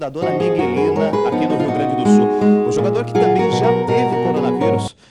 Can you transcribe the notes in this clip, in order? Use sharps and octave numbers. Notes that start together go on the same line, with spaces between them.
F3 D#4 F#4
F4 G#4
F#2 F#4 A#4
G#4 B4
G#3 A#4 C#5
G#4 B4
F3 B3 D#4
D#4 F#4
F4
A#2 D#4 F#4
G#3
G#3
A#2
F#3 F4 G#4
F#4 A#4
B2
F#4 A#4
B2 F#4 A#4
F#4 A#4
F#3
G#4 B4
G#2 A#4 C#5